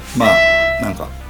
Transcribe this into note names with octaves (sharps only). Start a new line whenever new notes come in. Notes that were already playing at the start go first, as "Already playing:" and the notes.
E5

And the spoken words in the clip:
まあなんか